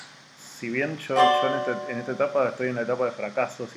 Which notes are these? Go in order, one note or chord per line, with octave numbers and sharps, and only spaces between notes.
F#4 C5 D5 C6